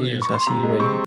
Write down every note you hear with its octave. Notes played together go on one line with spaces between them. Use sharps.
C#6
C6
C3 A#5
G#3
C4 C#6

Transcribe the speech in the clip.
y Es así, sí. güey.